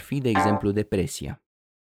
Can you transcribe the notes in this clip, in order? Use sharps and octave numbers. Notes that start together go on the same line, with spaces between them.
D3 F3 C4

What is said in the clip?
fi, de exemplu, depresia.